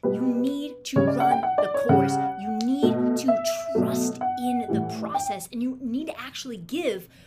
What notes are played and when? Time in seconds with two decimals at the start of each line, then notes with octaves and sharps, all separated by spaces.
0.03 B2 G3 B4
0.96 C#3 G3 C#5
1.07 D5
1.20 F#5
1.31 G5
1.43 F#5
1.58 D5
1.74 C#5
1.89 C#3 G3 F#5
2.83 B2 A3
3.28 E5
3.75 B2 F#3 A3
4.21 F#5
4.68 A2 E3 G3
5.14 G5